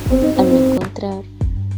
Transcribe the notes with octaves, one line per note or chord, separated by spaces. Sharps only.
C4
D#4
C4
C4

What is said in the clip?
al no encontrar